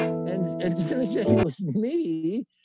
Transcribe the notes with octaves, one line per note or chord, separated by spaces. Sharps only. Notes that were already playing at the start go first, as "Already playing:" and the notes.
Already playing: E3 B3 E4 A4 E5
A2 A3 F#4 A4 D5